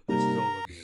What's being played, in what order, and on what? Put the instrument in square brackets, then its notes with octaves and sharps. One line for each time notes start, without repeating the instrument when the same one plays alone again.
[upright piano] C3 G3 A#3 D#4 [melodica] A#4 A#5